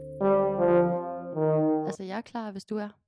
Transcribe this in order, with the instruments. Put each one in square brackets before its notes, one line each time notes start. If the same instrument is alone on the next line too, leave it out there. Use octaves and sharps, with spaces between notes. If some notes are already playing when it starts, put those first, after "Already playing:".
[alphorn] G3
F3
D#3